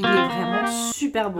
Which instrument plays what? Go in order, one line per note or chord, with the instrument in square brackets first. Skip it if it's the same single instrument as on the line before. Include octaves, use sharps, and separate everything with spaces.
[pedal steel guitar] A#3 [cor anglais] F4
[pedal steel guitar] C4
A#3
[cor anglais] G#4
G4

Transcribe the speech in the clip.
Il est vraiment super beau.